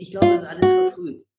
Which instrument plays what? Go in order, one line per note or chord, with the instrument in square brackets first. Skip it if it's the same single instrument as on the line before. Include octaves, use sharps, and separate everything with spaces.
[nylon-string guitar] F4
F#4